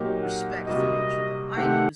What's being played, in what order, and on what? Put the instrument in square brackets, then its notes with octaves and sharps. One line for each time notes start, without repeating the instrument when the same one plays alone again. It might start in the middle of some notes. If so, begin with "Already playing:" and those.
Already playing: [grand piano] A#2 F#3 A#3 D#4 G4
[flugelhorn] F#5
[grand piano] C3 G3 A#3 F#4 [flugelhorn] D#5
[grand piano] C3 D#3 A3 C4 G4 [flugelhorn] F#5